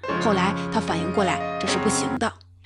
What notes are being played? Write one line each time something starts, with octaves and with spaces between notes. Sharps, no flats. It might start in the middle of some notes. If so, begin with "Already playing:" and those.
C5
C#3 F3 G#3 C#5
D#5
F5
D#5
C#3 F#3 C4 C#5